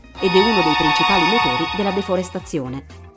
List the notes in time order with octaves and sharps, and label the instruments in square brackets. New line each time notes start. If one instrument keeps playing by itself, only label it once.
[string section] F#5 A5 A#5 C#6 D#6